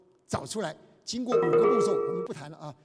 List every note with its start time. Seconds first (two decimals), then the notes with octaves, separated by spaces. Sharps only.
1.32 A#4
1.43 F4
1.53 A#4
1.63 G#4